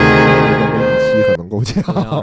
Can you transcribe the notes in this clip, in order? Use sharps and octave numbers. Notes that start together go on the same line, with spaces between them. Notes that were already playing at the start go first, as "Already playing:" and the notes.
Already playing: D2 C3 D#3 G#4
C5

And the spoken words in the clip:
那我觉得咱这一期可能够呛，